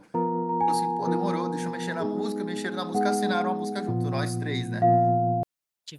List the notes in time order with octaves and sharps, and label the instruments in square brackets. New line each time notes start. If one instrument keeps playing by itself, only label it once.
[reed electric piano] F3 B3 F4 A#4 [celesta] A#5
[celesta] A#5
G#5
[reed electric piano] F3 B3 F4 A#4
G#3 B3 D#4 G#4
[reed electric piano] G#3 B3 D#4 G#4 [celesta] F#5
[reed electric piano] A#2 F3 B3 F4
[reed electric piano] A#2 F3 B3 F4 [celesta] F5